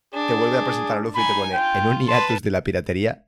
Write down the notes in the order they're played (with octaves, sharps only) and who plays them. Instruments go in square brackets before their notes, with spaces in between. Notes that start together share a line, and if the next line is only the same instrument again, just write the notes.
[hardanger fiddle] D4 [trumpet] G#4
[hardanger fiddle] D#4 G#5 [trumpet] B5
[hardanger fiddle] F4 [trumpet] G5
[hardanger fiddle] B4 A5 [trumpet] C6